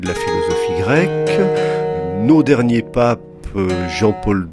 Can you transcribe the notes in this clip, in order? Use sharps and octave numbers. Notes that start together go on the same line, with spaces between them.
G#4
A#4
G#4
F#4
D#3
F#3
F#3
F#3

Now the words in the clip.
de la philosophie grecque. Nos derniers papes, euh, Jean-Paul